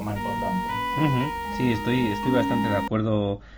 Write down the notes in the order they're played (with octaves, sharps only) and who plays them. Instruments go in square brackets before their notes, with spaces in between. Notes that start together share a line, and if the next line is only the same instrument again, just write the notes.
[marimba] A#3 [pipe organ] A#4
[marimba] E3
[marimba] C#4 [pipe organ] B4
[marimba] F#3
[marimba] D#2 [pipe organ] A#4
[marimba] G#3
D#4
G#3
C#4
G#3